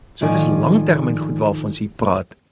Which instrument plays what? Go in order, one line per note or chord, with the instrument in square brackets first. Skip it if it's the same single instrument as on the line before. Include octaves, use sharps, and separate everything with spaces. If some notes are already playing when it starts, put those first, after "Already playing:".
[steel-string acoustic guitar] A2 D#3 F3 D5 G#5